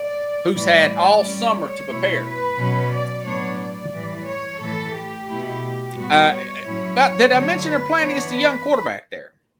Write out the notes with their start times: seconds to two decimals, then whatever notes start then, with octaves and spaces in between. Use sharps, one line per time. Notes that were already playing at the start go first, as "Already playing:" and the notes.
Already playing: D5
0.54 A2 E3 G3 D5
1.22 A2 G3 C#4
1.55 C#5
1.89 B2 A3 E4
2.24 B4
2.58 B2 F#3 C#4
2.91 D5
3.25 A2 F#3 B3 D4 C#5
3.58 D5
3.93 A2 E3 G3
4.27 C#5
4.60 A2 E3 A3 A4
4.94 G4
5.28 B2 A3 E4
5.96 A2 G3 B3 F#4
6.30 C#5
6.65 A2 F#3 C#4 E4
6.98 C#5
7.31 D3 F#3 A3 C#5
7.66 B4
8.00 E3 B3 D4 C#5
8.33 B4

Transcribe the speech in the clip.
who's had all summer to prepare. Uh, but did I mention they're playing against a young quarterback there?